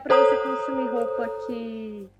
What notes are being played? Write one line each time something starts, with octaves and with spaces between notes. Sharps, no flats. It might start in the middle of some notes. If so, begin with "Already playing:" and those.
A4 C5 C#5 A#5 D#6